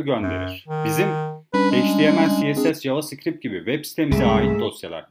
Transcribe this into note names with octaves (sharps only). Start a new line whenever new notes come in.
F#2
D#3
G3 C#4 D4 B4
G#3
C4 D4 G#4
C2 G#2 A3 G#4 E5